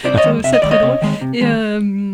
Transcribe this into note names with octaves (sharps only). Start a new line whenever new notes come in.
C3 C5 D5
C#5 D#5
D#3 G#3
C3 E5
D#5
D#3 G#3 D5
C#5 D#5
C3
D#3 G#3
C3
D#3 G#3